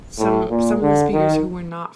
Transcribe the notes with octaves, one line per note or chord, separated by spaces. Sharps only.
A2
A#2
D3
D#3